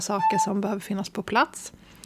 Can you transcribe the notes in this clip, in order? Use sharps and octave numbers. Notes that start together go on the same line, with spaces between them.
A5
A5